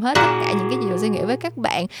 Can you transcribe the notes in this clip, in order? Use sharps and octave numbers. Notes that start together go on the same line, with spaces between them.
A#2 A#3 F#4 G#4 F#5